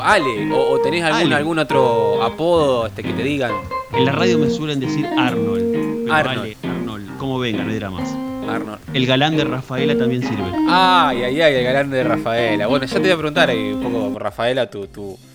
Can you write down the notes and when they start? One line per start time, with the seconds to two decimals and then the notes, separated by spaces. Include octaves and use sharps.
0.12 D#5
0.20 C5
0.36 D#3 G#3
0.50 A#4
0.80 G#2
1.24 G#3
1.70 G#2 A#4
2.15 G#3
2.59 C2
3.04 C3 F3 G#3
3.49 C2 C5
3.71 C5
3.94 C3 F3 G#3 A#4
4.11 C4
4.17 A#3
4.39 F2
4.84 D#3 G#3
5.03 F4
5.11 D#4
5.20 C4
5.28 F2 A#3
5.74 D#3 G#3
6.19 C2
6.64 C3 F3 G#3
7.08 C2
7.54 C3 F3 G#3
7.98 D#2 C4
8.42 D#3 G#3
8.88 D#2
9.33 D#3 G#3
9.77 F2 A#3
10.22 C3 G#3 G#4
10.39 F4
10.53 D#4
10.67 F2 C4
11.12 C3 G#3
11.56 D#2
12.02 D#3 G#3
12.38 F4
12.47 D#2 D#4
12.69 C4
12.91 G#3 A#3
12.95 D#3
13.36 F2 C4
13.82 C3 G#3